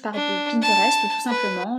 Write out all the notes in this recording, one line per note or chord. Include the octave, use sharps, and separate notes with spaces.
D4
A5
B4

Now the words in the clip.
pars de Pinterest tout simplement.